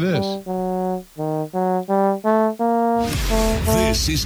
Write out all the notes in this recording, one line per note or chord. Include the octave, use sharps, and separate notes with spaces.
G3
F#3
D#3
F#3
G3
A3
A#3
A3
A3